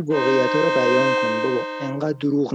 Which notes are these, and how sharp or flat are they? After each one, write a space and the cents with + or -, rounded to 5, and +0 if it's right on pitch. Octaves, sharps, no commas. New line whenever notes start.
D#4 -15 C5 +0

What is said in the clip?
واقعیت ها رو بیان کنیم. بابا انقدر دروغ